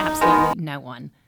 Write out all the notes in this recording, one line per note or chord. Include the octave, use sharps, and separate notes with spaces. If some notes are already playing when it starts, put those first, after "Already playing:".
Already playing: D#4
D#3 G#3 B3